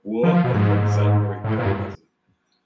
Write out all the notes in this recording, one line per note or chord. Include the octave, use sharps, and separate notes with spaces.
F3
F3
B2
G#2
A2
A#2
G2